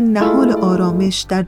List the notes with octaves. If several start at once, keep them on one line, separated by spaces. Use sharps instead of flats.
G#3 A3 E4 F4 E5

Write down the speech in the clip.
نهال آرامش در